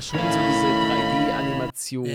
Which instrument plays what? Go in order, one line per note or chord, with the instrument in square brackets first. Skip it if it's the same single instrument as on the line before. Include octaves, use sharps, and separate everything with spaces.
[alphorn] A2 [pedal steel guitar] D#3 C#4 E4 [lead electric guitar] C#5 F5 [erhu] B5